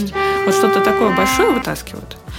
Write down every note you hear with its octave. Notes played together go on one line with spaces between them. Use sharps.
G4
G4
C4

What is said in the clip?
есть. Вот что-то такое большое вытаскивают.